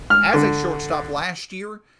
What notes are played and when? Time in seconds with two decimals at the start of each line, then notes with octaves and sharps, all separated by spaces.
0.10 F6
0.34 D3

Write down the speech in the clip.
as a shortstop last year,